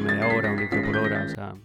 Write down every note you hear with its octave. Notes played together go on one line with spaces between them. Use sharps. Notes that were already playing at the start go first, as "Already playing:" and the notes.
Already playing: C#3 F3 G#3 G#6
A6
C7
B6
A#6
B6
D#3 G#3 C#4 F4 B6
A#6
G6
A#6
A6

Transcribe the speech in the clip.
media hora, un litro por hora, o sea,